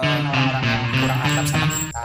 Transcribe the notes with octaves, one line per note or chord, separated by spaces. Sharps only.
D3
C3
A#2
C3
D3
D#3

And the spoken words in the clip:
mungkin orang-orang yang kurang akrab sama kita.